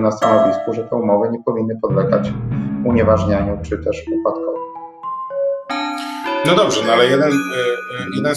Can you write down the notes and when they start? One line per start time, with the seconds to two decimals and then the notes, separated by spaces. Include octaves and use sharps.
0.22 D#4 D5 E5 F5 D6 E6
1.90 C#3 F3
2.09 G#3 C#4
2.25 D#1
2.51 C#3 G#3 A3 C#4
2.89 A1 F#2
3.39 D#2
4.07 E4
4.35 B4
4.56 B5
4.75 G#5
5.03 C6
5.30 C#5
5.70 C4 D4 G#5 A5
6.24 E4 F#4 C#5
6.81 F#3 D6 G#6
7.30 D#6 F#6 D7 D#7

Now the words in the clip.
na stanowisku, że te umowy nie powinny podlegać unieważnianiu czy też upadkowi. No dobrze, no ale jeden, y, y, jeden